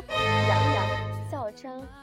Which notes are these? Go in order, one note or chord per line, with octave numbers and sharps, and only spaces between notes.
G#1 A4 C5 D#5